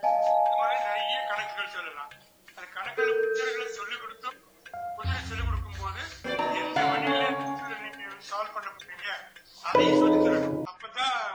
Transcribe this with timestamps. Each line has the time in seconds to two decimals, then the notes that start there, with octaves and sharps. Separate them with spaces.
0.03 D#5 F5 G#5 A5
2.97 A4 A#4 G6
4.74 F5
5.04 F2
5.37 B1
6.24 A#3 F#4 D5
6.39 D#4 A#5
6.76 C#3 A3 A#3 F5 F#5
7.07 C#4
9.75 F2 C#3 D#4 B4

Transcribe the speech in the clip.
இந்த மாதிரி நிறைய கணக்குகள் சொல்லலாம். அந்த கணக்குல புத்தகங்களை சொல்லிக் கொடுத்தும் புத்தரை சொல்லிக் கொடுக்கும் போது எந்த வழியில நீங்க சால்வ் பண்ண போறீங்க அதையும் சொல்லி தரணும். அப்பதான்